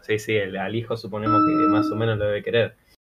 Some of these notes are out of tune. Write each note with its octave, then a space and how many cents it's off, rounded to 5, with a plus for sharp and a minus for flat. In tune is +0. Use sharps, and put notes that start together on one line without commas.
D#4 -10 E6 +0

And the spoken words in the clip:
Sí, sí, el, al hijo suponemos que más o menos lo debe querer.